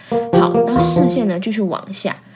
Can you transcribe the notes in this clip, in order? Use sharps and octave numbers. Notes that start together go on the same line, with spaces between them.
A#3
F3 G4
A#3
E2 F4
F3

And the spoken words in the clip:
好，那视线呢继续往下，